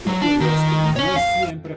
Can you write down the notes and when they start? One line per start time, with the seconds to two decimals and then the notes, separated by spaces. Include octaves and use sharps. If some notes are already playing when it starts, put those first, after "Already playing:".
0.07 F#3
0.22 D4
0.40 D#3
0.96 C#4 C#5
1.16 F5